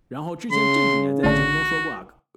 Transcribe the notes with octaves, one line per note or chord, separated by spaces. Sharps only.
C#3 C6
A1 D3 F#4